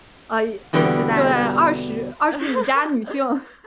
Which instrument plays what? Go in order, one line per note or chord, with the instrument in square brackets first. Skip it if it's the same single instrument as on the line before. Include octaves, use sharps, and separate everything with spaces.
[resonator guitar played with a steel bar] E2 B2 D3 G3 B3